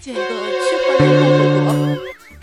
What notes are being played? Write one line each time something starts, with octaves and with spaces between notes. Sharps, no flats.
F#4 C5 C#5
D3